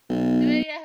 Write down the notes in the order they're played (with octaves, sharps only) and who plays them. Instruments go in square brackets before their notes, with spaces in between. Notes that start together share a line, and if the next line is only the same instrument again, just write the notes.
[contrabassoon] B1